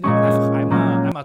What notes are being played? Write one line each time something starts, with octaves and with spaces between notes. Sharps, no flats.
A#2 G#3 C#4 C#6
A#2 F#3 A#3 C#4